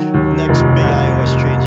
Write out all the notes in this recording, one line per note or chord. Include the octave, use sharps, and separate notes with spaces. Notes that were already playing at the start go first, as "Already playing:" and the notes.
Already playing: D#3 F#3
D#2
F1
C2